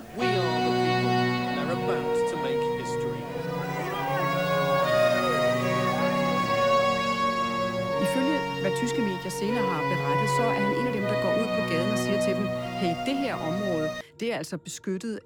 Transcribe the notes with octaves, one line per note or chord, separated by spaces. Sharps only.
B2 F#3 F#4
B2 F#3 A#4
C#3 F3 B4
C#5
B2 F#3 D#5
C#5
A#2 F#3
C#3 F#3 A#4
C#3 F#3 B4
B2 F#3 D#5
B2 F#3 F5
D#5